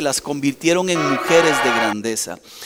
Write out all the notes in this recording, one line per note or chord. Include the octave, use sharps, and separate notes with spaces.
E4 F#4 C#5 D#5
A#4 C#5 D5 F5 F#5 G#5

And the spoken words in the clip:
las convirtieron en mujeres de grandeza.